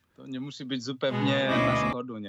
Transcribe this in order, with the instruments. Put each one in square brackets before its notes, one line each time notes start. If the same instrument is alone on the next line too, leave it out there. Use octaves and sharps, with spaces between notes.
[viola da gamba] B2 G#3 B3
[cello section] D2 B2 [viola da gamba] C#4 E4 [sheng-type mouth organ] D#5 D6